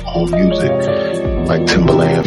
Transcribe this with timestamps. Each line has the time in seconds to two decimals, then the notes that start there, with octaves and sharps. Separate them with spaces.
0.15 F3
0.33 D#5
0.39 G#3
0.51 C#5
0.63 C3
0.69 C#5
0.87 C3 D5
1.12 F3
1.37 E2
1.60 F3
1.85 C3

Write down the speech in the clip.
on music, like Timbaland,